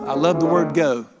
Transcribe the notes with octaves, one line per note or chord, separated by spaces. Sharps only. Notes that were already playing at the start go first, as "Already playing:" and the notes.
Already playing: A3 G#4
F3 C4
E3 F4
D3
D#3 A3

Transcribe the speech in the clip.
I love the word go.